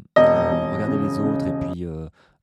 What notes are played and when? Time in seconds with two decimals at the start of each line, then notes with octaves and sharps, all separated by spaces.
0.16 E1 D#5
0.51 E1
0.88 C#3
1.23 C#3